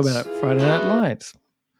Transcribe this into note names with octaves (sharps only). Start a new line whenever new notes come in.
E3 F4 G#4
A3 B3 F#4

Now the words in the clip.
about it. Friday Night Lights.